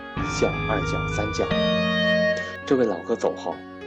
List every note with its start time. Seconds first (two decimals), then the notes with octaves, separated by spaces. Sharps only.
0.17 G#1 F2 D3 D6
1.51 F3 A3 D#5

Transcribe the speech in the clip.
一叫、二叫、三叫。这位老哥走后，